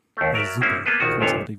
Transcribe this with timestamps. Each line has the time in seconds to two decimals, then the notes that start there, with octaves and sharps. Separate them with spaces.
0.17 D#2 A3
0.34 F#3 A#4 D5 E5
0.61 G#3 A#3 C4 C#4 E4 F#4
0.86 A#3 B3 A4 B4
1.00 A#1 D#3 F#4
1.20 G1 F2 A#2 B3 C5 C#5